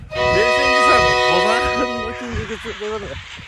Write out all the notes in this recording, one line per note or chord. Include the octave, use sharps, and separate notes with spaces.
F#4 B4 D#5